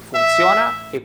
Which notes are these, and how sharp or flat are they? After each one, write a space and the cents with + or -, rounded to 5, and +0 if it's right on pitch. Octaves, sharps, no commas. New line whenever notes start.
E5 +0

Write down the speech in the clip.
funziona e